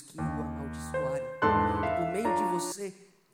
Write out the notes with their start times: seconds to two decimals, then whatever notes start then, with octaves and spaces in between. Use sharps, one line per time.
0.18 D#2
0.94 C5
1.42 E2 G#2 D4 A4 C6 F#6
1.83 E5 F5
2.25 D4 F4 C#5 A#5